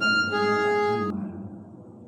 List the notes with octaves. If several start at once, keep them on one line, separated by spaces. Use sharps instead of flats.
F6
G#4